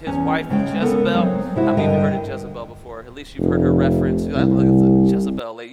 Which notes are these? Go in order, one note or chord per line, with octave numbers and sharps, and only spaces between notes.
E2 C#4
C#3 G#3 G5
C#3 B3 A4 A#4
F#3 G#3 C4 D#4
C3 E4 F#4
G2 D3 A#4 D#5 G5
F1
C2